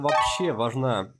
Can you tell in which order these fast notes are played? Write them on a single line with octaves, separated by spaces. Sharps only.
D#5 G5 A5 C#6 B5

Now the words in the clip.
вообще важна